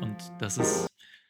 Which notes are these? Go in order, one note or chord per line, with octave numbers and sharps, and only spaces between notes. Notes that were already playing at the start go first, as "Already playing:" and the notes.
Already playing: F3
F3 G#3 D#4 G4 A#4